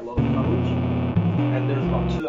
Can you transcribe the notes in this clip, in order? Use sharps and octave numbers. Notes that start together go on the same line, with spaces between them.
D2 A#2 C#3
F2 B2
G#2 E3 F3
B2 D4
C2 F3